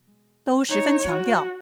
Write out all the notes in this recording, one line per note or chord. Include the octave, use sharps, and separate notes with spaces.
D#4 C#5
F#4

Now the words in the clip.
都十分强调。